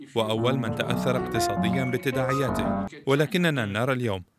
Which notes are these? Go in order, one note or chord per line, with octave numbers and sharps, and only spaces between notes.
A#2
D3
B1
F#4
F4
F#2
C#7
C4
D#6
F#1
G2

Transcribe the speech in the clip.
وأول من تأثر اقتصاديا بتداعياته. ولكننا نرى اليوم